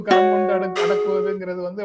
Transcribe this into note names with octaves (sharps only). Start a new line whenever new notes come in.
F#4 C#5
G#4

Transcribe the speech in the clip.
கரம் கொண்டு அடக் அடக்குவதுங்கிறது வந்து